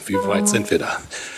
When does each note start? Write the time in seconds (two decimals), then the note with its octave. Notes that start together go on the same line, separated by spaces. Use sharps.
0.14 B4
0.22 G3
0.31 G#3